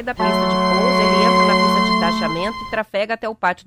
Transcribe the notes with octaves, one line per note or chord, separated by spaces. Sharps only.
F#3 A3 C6